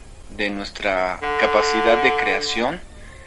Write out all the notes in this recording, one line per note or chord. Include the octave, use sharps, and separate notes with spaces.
D3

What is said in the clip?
de nuestra capacidad de creación.